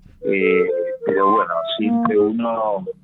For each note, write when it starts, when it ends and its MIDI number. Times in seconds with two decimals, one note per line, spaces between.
0.22 0.33 71
0.39 0.63 69
0.69 0.94 72
1.01 1.16 70
1.19 1.41 84
1.51 1.77 76
1.80 2.12 58
2.14 2.27 68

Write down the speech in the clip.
eh, pero bueno, siempre uno